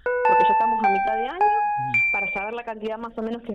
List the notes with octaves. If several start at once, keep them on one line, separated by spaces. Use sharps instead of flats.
B4
A5
G5
G#5
D7